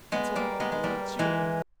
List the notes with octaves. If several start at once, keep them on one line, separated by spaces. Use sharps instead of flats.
G#3 B3
G3 A#3
G#3 B3
G#3
G3 A#3
E3 G#3